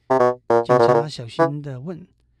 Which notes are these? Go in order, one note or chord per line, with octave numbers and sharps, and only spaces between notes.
C3
B2
A#2
B2
A#2
B2
A#2
E3